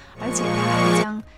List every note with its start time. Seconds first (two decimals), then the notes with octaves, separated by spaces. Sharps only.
0.13 A#2 F3 G#3 C#6
0.69 D6